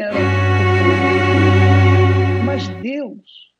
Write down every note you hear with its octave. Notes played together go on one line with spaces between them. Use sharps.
G2 C#4 F#4